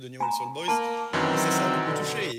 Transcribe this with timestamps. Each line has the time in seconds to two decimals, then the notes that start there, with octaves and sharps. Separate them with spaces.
0.20 G#5 A#5
0.68 A#3 A5
1.13 F#2 D#3 E3 F#3 C4
1.87 B2 D3